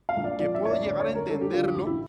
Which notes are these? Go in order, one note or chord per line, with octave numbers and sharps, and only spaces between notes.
F5
A#1
D5
F3 D5
E5
A2 C#5
D5
D2 D5
C#5
D2
A#4
G3 A4
G4
D3 F4
G4
A1 G4
E4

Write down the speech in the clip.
Que puedo llegar a entenderlo